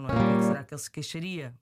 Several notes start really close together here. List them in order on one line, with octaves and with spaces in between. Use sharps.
C#4 A#2 A#3 G3